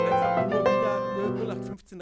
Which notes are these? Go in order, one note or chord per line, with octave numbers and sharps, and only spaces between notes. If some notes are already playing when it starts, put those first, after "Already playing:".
Already playing: A2 F3 A4 B4 C5
G5
F5
B2 G3 E5
D5
C5
B2 G3